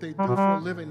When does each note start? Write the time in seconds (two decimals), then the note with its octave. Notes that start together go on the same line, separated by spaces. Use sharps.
0.19 G3
0.27 B2
0.36 G3